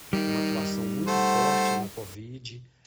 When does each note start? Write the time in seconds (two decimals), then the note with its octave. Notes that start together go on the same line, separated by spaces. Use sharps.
0.13 D#3 G3 D#4
1.07 A3 C5 F#5